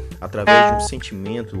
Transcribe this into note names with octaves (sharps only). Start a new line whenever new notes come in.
G#3